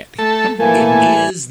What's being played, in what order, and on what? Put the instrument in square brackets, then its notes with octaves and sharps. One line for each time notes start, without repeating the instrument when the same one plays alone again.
[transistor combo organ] A3 A4
[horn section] A2 E3 G#5 [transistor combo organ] A3 [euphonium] A#3